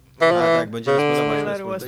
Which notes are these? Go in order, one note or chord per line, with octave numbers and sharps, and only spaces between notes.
E3
F3
E3
C#3
D3